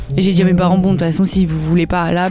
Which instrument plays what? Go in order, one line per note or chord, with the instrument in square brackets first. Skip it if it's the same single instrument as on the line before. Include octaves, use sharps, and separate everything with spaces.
[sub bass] C#3
D#3
F3
D#3
C#3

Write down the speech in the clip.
et j'ai dit à mes parents, bon, de toute façon, si vous voulez pas là,